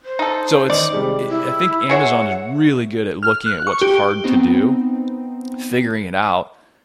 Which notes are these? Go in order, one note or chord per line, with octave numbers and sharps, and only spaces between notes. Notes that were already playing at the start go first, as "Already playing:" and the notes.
C5
D#4 A4
D#3 D#4 D5
C3 G3 G#3
E4
G#4 C#5 E5 F#5 E7
F6
F#6
C#6
G4
B3 C4 D#4